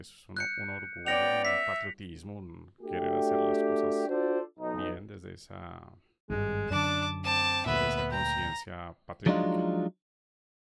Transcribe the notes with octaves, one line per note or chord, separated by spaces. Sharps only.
F#6 G6 C#7
B3 C#4 D5 G5 A#6 C#7 F7
E5 B6
A3 D4 F#4 G4
D4 F4 F#4 A4 C5 D5
B1 D#4
G#1 G2 G#3
F#2 D3 D4 A5 D6
C4 A5 D6
D2 A#2 B3 B4 E5
G5 A#5
F3 F#3 G#3 D4 D#4 F4